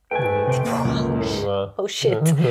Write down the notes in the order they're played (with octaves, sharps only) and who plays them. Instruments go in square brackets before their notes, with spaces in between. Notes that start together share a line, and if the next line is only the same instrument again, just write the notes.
[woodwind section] F2 A3 B4 [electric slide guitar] G5 G#5
[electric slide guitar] C3 C5 G5
A#3
[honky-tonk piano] C#2 [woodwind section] F#2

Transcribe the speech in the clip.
uhum. tipo wow, oh shit